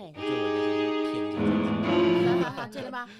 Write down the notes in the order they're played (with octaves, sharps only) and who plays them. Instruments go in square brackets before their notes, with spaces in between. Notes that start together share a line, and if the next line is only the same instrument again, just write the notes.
[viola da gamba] D#4 G4 G#4
E2 G#2 A3
F3 C#4 E4